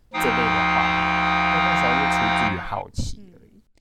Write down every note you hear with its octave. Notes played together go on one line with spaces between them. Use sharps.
D2 F3 D#4 F5 G5 D#6